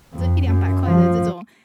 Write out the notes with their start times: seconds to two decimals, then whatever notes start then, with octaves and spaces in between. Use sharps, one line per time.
0.14 F2
0.46 F#2
0.85 F3